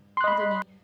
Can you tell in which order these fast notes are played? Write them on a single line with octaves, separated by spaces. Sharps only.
C6 F#6 D#5 B5